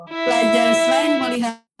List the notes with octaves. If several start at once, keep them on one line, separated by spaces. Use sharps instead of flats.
E4 E5